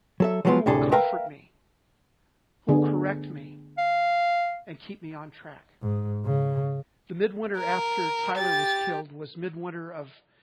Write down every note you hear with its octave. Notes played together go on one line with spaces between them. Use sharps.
F#3 A4 E5
F3 F#3 G#3 B3 D#4 F4
D2 A2 C3 D4 G#4 A4
A#4 B4 E5 F5 G5 A#5
D3 B3 G#4
F5
G#2
C#3
A#4
G4 A6